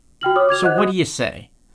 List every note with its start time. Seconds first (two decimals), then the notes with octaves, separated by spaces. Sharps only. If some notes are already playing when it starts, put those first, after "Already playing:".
0.21 F#4 G5 F6 F#7
0.36 F#4 C#5 D6 D#6 F6
0.49 D6 G#6 F7
0.63 C5 D#5 F#5 F#6
0.78 F#4 D#6